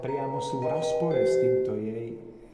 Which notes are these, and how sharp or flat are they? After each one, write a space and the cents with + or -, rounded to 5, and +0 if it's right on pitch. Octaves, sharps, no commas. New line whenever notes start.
B4 -5 A#5 +0
B4 -45 D#5 -5 G5 +0
G4 -40 C5 -15